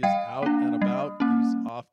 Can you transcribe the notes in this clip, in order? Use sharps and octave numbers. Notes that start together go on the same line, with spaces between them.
G3 F5 G5
A#3 D4
G3
A#3 C#4